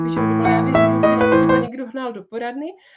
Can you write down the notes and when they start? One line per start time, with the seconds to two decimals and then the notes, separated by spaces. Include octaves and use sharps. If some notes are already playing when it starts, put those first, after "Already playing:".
Already playing: E3
0.17 A2
0.45 E3 F#5
0.74 A2 E5
1.03 A2 D#5
1.21 B4
1.32 E3 C5
1.49 C5